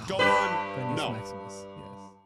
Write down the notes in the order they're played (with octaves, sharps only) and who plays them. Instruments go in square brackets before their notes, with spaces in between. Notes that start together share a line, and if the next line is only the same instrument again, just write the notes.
[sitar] G2 G4 B4